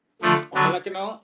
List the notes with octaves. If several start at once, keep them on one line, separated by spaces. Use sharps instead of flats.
D3 F3 A3
D3 F#3 B3 D4 F#4